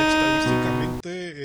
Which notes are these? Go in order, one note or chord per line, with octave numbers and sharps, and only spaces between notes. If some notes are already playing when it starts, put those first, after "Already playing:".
Already playing: D#4
B2